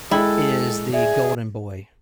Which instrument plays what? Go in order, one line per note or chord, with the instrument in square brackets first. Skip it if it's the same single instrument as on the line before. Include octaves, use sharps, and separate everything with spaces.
[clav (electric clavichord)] G#3 [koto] E4 [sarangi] A4 [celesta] G5
[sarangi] G#4 [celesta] D5 E5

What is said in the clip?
is the golden boy.